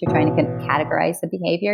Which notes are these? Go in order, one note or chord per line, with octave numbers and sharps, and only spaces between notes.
A1 B2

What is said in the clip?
You're trying to categorize the behavior.